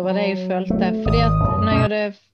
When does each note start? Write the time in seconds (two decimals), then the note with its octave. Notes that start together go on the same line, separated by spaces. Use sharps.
0.03 F#3
0.70 A3
1.05 G#1 D#6
1.44 F#2
1.70 D2 B2 C#4 E7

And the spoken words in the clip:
over det jeg følte. Fordi at når jeg hadde